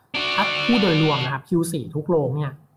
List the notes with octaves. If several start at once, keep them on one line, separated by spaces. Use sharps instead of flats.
D4 F#4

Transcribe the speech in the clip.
ถ้าพูดโดยรวมนะครับ Q4 ทุกโรงเนี่ย